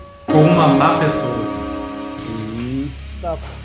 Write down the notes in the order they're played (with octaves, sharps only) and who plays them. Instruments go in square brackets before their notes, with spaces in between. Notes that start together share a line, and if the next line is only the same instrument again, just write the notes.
[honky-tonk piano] G#2 C#4 D#4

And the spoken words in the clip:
com uma má pessoa. Eita